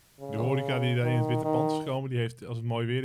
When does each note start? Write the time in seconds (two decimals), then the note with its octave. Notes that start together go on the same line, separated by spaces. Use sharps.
0.20 C#3
1.03 D#3
1.45 D#3